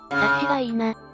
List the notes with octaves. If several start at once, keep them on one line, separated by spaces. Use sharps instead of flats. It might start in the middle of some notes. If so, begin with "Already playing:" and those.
C#3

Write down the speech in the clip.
察しがいいな。